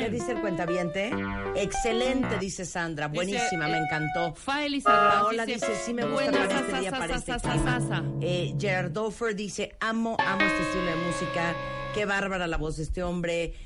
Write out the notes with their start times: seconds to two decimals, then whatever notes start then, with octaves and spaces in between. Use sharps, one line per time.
0.20 F4
0.36 E4
0.68 D5
1.12 G2
1.46 G4
1.74 G5
1.91 F#4
2.05 B3
2.23 B1
3.35 F#5
4.86 D3 G#4 D#5 F5 D#6
5.62 F4 C#5 E5
6.01 D3
6.33 G3 G#3 A#3 C4 G4 B4
6.50 B3 E4 G4
6.98 A#3
7.44 C#2 D3 E4
10.19 D2 C3 C#5 A5
10.40 C2 D#4 C5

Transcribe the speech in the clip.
¿Qué dice el cuentaviente? Excelente, dice Sandra. Buenísima, Dice, me eh, encantó. Faeli Paola dice, sí me gusta buena para este sa, día, sa, para sa, este sa, sa, clima. sa, sa. Eh, Gerard Dofer dice, amo, amo este estilo de música. Qué bárbara la voz de este hombre.